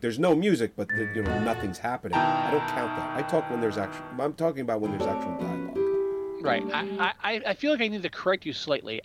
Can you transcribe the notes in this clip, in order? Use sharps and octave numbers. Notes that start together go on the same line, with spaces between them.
G#2 A6
E2 A#2 F#4 A4 D#5 F#5
B2 D#3 E4 G5 A5 A#5
A2 D#3 E4 G#4 G5
A3 C4 F#4 A4 C#5 D5
F3 B3 C#4 F#4 B4
E4 G4 G#4
G3 A3 A#3 D4 D#4 D5
G3 G#3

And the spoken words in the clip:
there's no music, but the, you know nothing's happening. I don't count that. I talk when there's actual. I'm talking about when there's actual dialogue. Right. I, I, I feel like I need to correct you slightly.